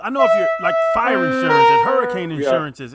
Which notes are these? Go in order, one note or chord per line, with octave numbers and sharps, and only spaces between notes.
E5
E5
C4
A#4
B3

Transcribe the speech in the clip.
I know if you're like fire insurance, there's hurricane Yeah. insurances.